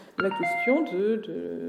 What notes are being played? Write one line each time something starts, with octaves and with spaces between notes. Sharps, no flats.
F6
A#5
F5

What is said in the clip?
la question de,